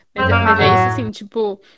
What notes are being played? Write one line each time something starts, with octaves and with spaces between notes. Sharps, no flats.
F#2 C4
A#3
A3
A2 F#3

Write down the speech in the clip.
Mas, é- mas é isso, assim, tipo,